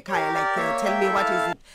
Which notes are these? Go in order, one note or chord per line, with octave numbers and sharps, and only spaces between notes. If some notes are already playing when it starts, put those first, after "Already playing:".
C#5
G4 A#4
A#4 D5
A#3 C#5 E5
E5 G5
E4 A4
F5 A5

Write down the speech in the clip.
ekhaya like uh, tell me what is it